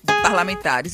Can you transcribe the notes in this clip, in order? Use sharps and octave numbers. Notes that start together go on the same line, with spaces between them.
G#4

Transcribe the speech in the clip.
parlamentares.